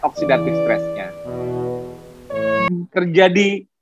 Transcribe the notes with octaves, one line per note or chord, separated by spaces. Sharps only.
E2 C#3 E3 D5
E2 B2
A2 E3 C#5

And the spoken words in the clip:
oksidatif stresnya? Terjadi